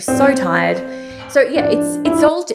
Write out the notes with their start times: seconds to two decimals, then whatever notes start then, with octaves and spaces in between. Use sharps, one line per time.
0.08 C4
1.56 D4
2.05 E4